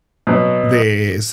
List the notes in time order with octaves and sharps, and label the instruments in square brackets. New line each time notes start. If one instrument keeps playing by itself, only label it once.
[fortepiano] B2 F#3 B3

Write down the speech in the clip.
de